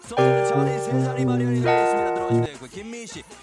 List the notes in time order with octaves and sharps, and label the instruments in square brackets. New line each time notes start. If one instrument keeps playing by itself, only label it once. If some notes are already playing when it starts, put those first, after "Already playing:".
[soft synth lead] C3 [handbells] G4 A#4 D5 G5
[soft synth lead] C#3
C3
C3
B2
[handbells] F4 A#4 D#5 F#5 A5
[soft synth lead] A#2